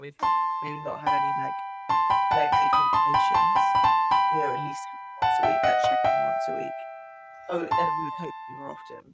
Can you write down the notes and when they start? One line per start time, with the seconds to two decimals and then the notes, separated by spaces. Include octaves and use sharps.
0.23 A5 C6
1.07 G5 B5
1.89 A5 C6
2.10 G5 B5
2.31 F#5 A5
2.52 G5 B5
2.73 B5 D#6
2.93 A5 C6
3.14 G5 B5
3.34 A5 C6
3.55 G5 B5
3.75 B5
3.84 A5 C6
4.11 G5 B5
5.22 F#5 A5
5.43 E5 G5
5.63 D#5 F#5
5.84 D#5 F#5
6.04 E5 G5
7.71 A5 C6